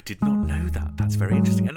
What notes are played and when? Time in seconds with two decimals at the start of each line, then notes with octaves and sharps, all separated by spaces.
0.22 G#3
0.43 D#2
0.99 G#2
1.30 G#2 F#3 G#3